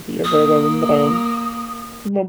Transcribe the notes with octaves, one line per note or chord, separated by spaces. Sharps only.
A#3 D#6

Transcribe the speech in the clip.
tío, pero con un dragón. No,